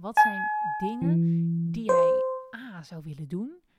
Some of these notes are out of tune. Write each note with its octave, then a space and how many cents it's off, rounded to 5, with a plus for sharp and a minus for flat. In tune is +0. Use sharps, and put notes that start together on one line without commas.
G#5 +35
E3 +30
C5 -10